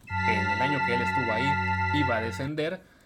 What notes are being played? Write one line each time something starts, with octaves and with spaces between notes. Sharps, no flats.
F#2 A5 F6 B6 C7 E7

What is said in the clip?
en el año que él estuvo ahí iba a descender